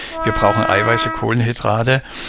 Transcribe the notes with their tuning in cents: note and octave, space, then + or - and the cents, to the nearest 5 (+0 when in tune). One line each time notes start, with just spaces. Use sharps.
E4 -35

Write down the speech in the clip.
wir brauchen Eiweiße, Kohlenhydrate,